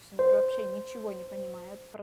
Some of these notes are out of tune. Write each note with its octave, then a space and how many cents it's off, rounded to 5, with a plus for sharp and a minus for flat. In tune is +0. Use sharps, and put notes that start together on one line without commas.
C5 -10